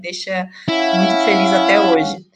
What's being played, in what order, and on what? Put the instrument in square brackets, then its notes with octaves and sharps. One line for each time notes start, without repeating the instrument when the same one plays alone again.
[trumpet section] C#4 F5 F#5 [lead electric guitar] E4